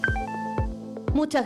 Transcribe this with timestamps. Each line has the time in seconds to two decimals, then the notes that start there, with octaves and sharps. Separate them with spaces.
0.04 G6
0.16 G5
0.27 A5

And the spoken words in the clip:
Muchas